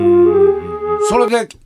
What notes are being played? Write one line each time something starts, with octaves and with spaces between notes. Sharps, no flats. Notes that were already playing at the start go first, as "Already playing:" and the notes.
Already playing: F4
G#4
G4
G#4